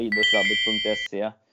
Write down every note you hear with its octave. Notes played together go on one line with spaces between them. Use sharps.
B6
G7
D7
C7